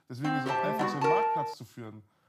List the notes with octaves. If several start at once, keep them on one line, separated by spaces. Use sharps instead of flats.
C4
G4 C5 E5 A5
B3 E4 F#4
A#4 A5